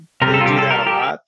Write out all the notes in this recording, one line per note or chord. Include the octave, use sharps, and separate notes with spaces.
C3 G3 A#4
A4
F4
G4
A4
A#4
G4